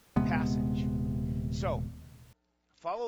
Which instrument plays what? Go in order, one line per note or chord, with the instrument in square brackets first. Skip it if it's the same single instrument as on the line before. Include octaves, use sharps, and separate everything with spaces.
[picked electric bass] D#1 C3 G#3 B3